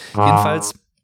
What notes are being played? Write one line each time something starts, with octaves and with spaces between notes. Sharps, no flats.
G#2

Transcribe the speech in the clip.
Jedenfalls,